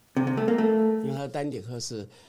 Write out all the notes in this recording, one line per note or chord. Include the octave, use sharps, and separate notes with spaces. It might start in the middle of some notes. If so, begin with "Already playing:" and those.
C3
C3
A3
A#3
A3